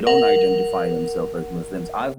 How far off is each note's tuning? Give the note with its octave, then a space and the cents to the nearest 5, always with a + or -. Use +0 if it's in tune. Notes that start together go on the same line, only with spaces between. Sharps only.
A#4 +0 F#5 +0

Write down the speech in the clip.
don't identify themselves as Muslims. I've